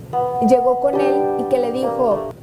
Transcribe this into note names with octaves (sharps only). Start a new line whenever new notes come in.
B3
G3 D4 G5
A#3
A3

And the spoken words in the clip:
llegó con él y que le dijo,